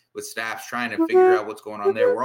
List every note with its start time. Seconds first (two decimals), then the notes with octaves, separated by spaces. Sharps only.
0.98 E4
1.12 F#4
1.85 G4
1.99 B4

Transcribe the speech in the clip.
with staffs, trying to figure out what's going on there. We're